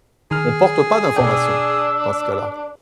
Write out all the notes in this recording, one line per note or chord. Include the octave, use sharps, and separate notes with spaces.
D#3 G#4 F6
B2 D4 G5 E6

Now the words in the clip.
On ne porte pas d'informations dans ce cas-là